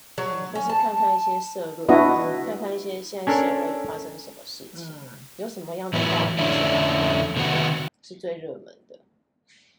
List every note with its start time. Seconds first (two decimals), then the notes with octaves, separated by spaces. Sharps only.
0.18 F#3
0.55 C#4
0.70 A5
1.89 B3 D4 E4 F#4 D#5
3.27 C#4 D4 A4 A#4
5.93 A2 E3 F#3 B3 B4
6.39 F2 D3 A3 C#4 D4 E4
7.36 C3 D#3 B3 F#4